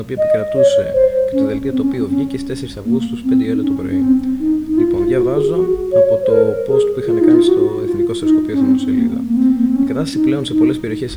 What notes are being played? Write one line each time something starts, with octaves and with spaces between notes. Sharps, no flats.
D#5
C#5
C5
C#4
C4
C#4
C4
C#4
A#3
C4
D#4
C#4
C#4
C4
D#4
D#4
F4
F4
F#4
G#4
F#4
C#5
C5
A#4
G#4
F4
D#4
F4
F#4
F4
D#4
C#4
C4
C4
A#3
A#3
C4
A#3
C4
C#4
D#4
D#4